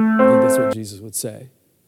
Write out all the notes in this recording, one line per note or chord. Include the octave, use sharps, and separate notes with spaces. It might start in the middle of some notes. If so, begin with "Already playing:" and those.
Already playing: A3
C4